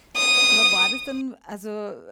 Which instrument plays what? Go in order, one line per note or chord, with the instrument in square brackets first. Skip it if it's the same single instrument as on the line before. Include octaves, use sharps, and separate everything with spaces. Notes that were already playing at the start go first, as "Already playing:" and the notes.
[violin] D#6